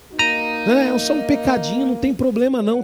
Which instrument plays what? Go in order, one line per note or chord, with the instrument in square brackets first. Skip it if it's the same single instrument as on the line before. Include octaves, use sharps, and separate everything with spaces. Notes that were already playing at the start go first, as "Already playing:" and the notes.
[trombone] A#3 [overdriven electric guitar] D#4 [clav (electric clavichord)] A#5 [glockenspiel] D#7